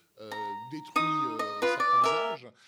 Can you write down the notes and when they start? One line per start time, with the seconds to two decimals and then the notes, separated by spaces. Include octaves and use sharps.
0.31 A#5
0.96 D#4 D#6
1.39 D#5
1.62 F4 B4
1.80 D5
2.02 A#4 E5 G#5